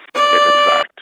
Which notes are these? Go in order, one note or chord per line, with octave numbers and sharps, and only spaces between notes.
D5